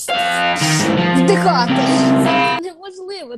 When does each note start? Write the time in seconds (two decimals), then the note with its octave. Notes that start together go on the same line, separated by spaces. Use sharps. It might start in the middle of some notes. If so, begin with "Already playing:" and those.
0.10 F2 F5
0.61 D#3
0.79 G#2 E3
0.97 F3
1.69 C#2 C4
2.26 F5 B5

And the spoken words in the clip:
вдихати. Це це неможливо.